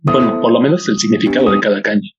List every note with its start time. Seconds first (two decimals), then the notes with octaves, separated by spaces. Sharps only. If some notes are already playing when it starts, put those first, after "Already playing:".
0.07 B3 E4 A4 C5 E5 D#6
1.26 B3 D4 G4
1.47 D#6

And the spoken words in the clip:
Bueno, por lo menos el significado de cada kanji.